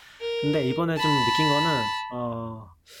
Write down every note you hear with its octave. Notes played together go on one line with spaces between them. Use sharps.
A#4
A5 B5